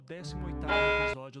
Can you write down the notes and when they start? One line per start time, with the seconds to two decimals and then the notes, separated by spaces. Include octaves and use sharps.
0.20 C2 D3
0.69 G#3 B5 F6